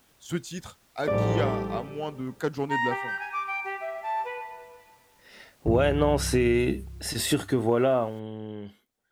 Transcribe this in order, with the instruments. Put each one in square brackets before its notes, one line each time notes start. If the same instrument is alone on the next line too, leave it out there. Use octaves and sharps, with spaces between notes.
[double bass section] A1 F3 G3 [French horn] G#2 [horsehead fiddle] G4 A4 [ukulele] D5
[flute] A#5
G4
G6
G#5
D6
G5
G4
E5
A5
B4
[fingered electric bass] C2 G2 E3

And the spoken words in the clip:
ce titre acquis à, à, moins de 4 journées de la fin. Ouais, non, c'est sûr que voilà, on.